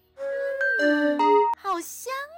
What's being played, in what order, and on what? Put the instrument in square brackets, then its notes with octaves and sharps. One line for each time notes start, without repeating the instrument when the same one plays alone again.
[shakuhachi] C#5
[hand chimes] G6
[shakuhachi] D4 [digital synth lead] D5
[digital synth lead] G#4 [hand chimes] A#5